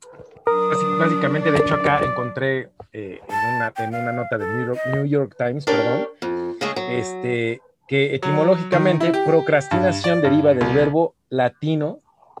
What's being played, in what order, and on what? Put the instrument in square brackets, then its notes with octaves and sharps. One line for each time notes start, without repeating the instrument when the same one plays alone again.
[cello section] F#3 D4 [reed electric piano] A#4 [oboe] D#6
[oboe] D5
[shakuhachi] A5
G5
F5
A4
D#5
[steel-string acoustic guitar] C#4 D4 G4 A4 A#4
F2
C#3 G#3 A3 G#4
F#3
[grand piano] F#3
D#3
E4
G4
G2
D5
G2
C2